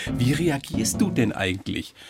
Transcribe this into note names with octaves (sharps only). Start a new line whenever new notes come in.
G#1 D2 D3 C4
F#2 A#2 C#4
E2 A2 F3 F#3